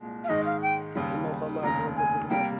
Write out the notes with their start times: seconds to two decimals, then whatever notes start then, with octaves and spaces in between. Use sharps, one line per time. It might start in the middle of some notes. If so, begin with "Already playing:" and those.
Already playing: C2 A#2 G#3
0.24 F5
0.29 G#2 D#3 G#3 D#4 G#4 D#5
0.45 F5
0.62 G5
0.95 D#2 C#3 G3
1.63 F1 D#2 C#3 A#5
1.96 G#5
2.29 C3 G3 A#3 G5